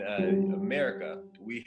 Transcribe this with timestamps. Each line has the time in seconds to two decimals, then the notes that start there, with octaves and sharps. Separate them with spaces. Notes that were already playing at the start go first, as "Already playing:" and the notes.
0.18 F#3
0.24 G3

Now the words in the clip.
in uh, America, we